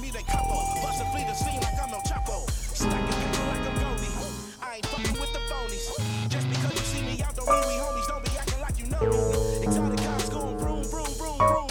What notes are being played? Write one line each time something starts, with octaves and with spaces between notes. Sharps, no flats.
E1 G5
B1 G#2 D#3 G3 A3 C4 G#4 A5
A4
A3
A#4
A2 G#4
C3 F#4
E4 C#5
C#5 E5 D6
A2 A4 A#4
G#2
G2 C#5 D#5 B5 C#6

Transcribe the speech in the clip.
me they capo. Bustin' fleet the scene like I'm no Chapo. Stacking paper like I'm Goldie. I ain't fucking with the phonies. Just because you see me out don't mean we homies. Don't be acting like you know me. Exotic cars going vroom, vroom, vroom, vroom.